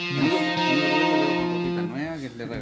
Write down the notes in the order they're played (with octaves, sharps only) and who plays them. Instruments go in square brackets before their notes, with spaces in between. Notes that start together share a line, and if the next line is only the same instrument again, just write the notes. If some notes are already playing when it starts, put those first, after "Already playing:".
Already playing: [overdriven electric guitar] F3
[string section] D#4
[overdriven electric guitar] F3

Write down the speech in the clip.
Amigo, amigo Rubén lo veo con ropita nueva que le regalaron.